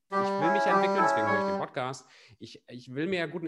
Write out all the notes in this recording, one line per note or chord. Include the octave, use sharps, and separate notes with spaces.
G3 G4
C#4 E4
G3 G4
C#4 E4 A4
G3 C#5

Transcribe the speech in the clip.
ich will mich entwickeln, deswegen höre ich den Podcast, ich, ich will mir ja guten